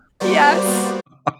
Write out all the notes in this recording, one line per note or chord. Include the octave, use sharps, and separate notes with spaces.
G3 A#3 B3 F#4 C5 D5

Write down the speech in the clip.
Yes.